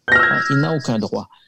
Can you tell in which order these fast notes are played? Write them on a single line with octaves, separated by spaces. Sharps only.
G6 A#6 F6 E6 G#6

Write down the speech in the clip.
Il n'a aucun droit.